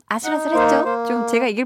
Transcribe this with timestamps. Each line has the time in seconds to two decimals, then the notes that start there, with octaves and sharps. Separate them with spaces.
0.24 D#4 F#5
0.54 A#3 C5
0.85 A#3 C5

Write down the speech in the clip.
아슬아슬했죠? 좀 제가 이길